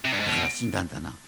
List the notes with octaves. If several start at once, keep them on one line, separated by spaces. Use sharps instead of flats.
C3
G2
G#2
B2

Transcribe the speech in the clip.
だから死んだんだな。